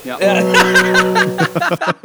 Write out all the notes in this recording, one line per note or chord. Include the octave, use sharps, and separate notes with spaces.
B2 F#3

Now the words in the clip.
Ja.